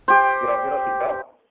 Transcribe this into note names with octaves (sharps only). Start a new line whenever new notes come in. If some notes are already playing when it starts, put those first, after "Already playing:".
G4 C5